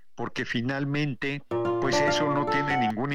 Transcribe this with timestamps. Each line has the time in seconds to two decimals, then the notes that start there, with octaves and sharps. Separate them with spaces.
1.51 A#2
1.65 F4
1.93 D4
2.08 F5
2.47 A4
2.70 F#5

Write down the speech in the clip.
porque finalmente, pues eso no tiene ninguna